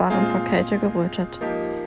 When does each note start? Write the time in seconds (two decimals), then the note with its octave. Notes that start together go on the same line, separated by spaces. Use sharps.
0.10 A#2 G#3 C4 F4 G#4
1.41 F3 A#3 D#4 G4